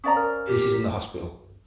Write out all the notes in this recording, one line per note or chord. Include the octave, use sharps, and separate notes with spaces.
C#4 C5 D5 F5 A#5 D#6
A#4 F6
G4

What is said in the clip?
This is in the hospital.